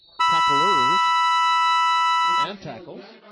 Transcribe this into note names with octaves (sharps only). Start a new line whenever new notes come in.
B5 E6